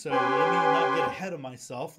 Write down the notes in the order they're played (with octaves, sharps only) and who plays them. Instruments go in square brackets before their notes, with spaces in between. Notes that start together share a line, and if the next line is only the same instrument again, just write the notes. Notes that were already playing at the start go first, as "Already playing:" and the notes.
[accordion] C#4 G4 B4 G5 G#5 C6